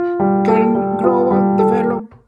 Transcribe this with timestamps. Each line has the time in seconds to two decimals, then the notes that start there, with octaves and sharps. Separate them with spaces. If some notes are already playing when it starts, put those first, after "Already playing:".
Already playing: F4
0.20 G3
0.48 A4
0.75 G3
1.03 F4
1.31 G3
1.59 A4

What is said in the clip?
can grow, up, develop